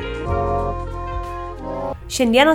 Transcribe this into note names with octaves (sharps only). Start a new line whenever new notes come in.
D#4
C#3 F#3 A#3 F4
F4
C3 F#3 C4 D#4
C#4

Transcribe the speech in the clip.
Šiandieną